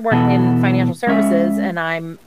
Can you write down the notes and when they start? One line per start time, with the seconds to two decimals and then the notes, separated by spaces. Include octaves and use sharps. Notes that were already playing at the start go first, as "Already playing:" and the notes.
0.11 B2 E3 B3 A4
1.07 G#3 C#4 E5